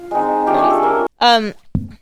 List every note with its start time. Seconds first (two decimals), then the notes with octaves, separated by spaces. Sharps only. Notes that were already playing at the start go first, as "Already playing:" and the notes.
Already playing: F4
0.11 G#3 C4 D#4
0.46 A3 D4 F4 G4
0.59 G#4
0.70 A4
0.82 A#3 C#4 F4 A#4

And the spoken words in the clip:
sorry, here it is. Um